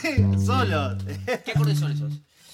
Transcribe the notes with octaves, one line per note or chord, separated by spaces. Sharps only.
G2
D3